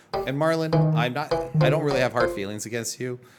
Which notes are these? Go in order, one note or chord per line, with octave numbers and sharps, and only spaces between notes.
G3
D#3 E3
E3
D#3
D3 F3
F#3
F3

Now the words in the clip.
And Marlon, I'm not. I don't really have hard feelings against you.